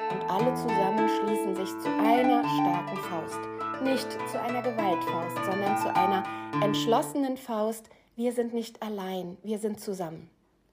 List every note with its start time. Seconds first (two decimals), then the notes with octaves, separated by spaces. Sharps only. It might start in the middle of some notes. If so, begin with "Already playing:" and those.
Already playing: A3 A4
0.10 E2
0.39 E2
0.68 A3 A4
0.98 E4
1.27 E4
1.56 A2
1.85 D4 B4
2.05 G5
2.14 D4 E5
2.24 G5
2.43 D3 A5
2.58 G5
2.74 G3
2.87 E5
2.96 G4
3.03 A2 A4
3.31 A2
3.60 A2 E5
3.74 D5
3.85 B4
3.91 A3
3.97 D5
4.19 B2 B4
4.33 E5
4.48 B2 E5
4.64 D5
4.78 E4 E5
4.92 B4
5.07 B2 B4
5.22 B4
5.36 A2 D5
5.51 D5
5.66 A2 G5
5.81 A5
5.95 A2 G5
6.24 A2
6.53 D3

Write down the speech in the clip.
Und alle zusammen schließen sich zu einer starken Faust. Nicht zu einer Gewaltfaust, sondern zu einer entschlossenen Faust. Wir sind nicht allein, wir sind zusammen.